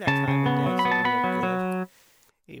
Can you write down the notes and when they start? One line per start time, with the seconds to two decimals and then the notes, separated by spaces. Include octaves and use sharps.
0.07 C#3 A5
0.28 C#3
0.46 B3
0.66 F#3
0.79 B5
0.85 B3
0.92 A5
1.05 B3 B5
1.24 F#3
1.43 F#3